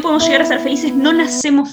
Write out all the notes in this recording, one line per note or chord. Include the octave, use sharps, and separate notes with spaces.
A#3
B3 E4